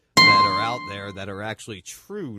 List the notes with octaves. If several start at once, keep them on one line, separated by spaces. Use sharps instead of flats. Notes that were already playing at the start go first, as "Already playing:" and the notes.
C6